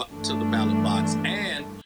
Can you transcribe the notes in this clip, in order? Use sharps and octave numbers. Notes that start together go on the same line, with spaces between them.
G2 E3 A3 A#3 D4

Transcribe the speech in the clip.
to the ballot box and